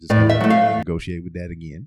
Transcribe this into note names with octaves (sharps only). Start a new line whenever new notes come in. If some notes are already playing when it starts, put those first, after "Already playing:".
A2 D5
E5
F#3 A3
F5